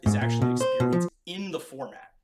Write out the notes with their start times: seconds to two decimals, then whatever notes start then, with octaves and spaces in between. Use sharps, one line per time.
0.06 G#2
0.21 A#2
0.42 B2
0.61 C5
0.80 B2
0.93 F3